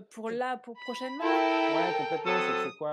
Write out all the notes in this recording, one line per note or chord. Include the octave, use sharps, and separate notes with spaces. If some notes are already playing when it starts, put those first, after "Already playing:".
B5
E4 A4 A#4 G5
F#3 C4 A4 D#6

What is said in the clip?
pour là, pour prochainement là? Ouais, complètement. C'est que c'est quoi